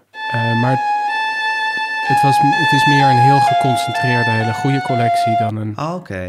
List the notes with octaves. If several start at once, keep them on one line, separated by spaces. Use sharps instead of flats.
A5
G#5
A5
G#5
A5
G#5
F5
A5
F#5
F5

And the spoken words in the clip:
Uh, maar het, was, het is meer een heel geconcentreerde, hele goede collectie dan een oh, okay.